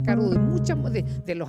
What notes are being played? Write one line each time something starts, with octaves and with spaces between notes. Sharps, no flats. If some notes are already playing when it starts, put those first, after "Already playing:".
Already playing: D2 C3
A#3
A#3
D2 C3 G#3